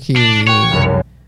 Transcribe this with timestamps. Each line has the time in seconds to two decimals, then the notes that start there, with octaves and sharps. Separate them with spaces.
0.16 D4
0.47 F#4 C#5 G5
0.71 F1 C2 F#2